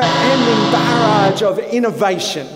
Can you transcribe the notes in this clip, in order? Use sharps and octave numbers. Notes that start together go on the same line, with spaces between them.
C#3 E3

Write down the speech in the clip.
ending barrage of innovation.